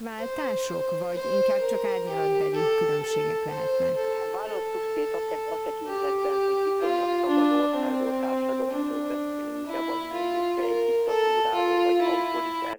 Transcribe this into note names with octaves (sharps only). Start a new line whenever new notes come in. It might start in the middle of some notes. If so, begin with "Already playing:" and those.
C5
C5
C5
A#4
G4
A4
A4
C5
A4
A4
G4
F4
D4
C4
D4
E4
F4
A#4
A4
F4
E4